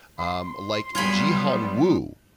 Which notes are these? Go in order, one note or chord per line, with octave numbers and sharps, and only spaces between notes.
C6
F#3 G3 B3 F4 G#5 B5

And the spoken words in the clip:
um, like Jihan Wu